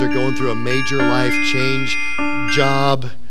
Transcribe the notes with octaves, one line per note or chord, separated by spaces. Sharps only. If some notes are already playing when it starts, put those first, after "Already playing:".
Already playing: D4
G#6 D7 F7
D6
G#6 D7 F7
D4 F6
C7 D#7
F6
C7 D#7
D4 D6
G6 C7 F7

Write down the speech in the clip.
They're going through a major life change, job,